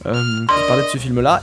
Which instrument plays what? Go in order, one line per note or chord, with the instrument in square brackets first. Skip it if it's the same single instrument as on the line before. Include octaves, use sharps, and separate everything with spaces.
[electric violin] F6
[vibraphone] D4 A#4 D5 [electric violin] D#5 [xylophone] C6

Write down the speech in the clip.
qui parlait de ce film là.